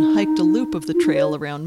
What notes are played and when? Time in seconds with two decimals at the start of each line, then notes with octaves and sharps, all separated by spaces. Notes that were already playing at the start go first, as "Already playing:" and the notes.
Already playing: D#4
0.94 F4
1.04 D#4
1.14 C#5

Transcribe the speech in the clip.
hiked a loop of the trail around